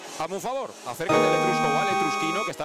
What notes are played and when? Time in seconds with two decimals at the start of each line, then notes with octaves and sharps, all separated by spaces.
1.09 D#3 A#3 B3 D#4 G#4 G5 C#6 D#6
1.90 G#3 G4